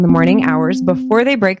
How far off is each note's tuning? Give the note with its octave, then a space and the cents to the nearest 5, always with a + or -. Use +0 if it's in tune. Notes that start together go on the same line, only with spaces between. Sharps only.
C4 -25